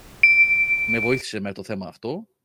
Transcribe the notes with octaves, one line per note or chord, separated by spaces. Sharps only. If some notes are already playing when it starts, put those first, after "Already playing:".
D7